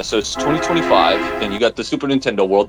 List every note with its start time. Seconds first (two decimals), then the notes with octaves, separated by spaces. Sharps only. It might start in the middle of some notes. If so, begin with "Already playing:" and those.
0.34 C4 E4 F4 G#4 E5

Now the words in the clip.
So it's 2025. Then you got the Super Nintendo World.